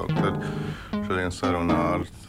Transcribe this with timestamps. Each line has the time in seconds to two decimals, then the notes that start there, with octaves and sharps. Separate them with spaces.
0.09 D#3
0.16 D#2 D3 F3 G#3
0.93 G#3
1.44 C4
1.69 D3 G#3 A#3 D#4